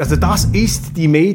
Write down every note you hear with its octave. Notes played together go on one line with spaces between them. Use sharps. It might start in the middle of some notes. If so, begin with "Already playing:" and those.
D#2 E3
A2 C3
D3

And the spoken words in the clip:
Also das ist die